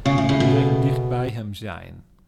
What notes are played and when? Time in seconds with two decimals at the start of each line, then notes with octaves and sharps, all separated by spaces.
0.05 C#3 C#4
0.18 A2
0.29 A2 C#3
0.40 B2
0.53 A4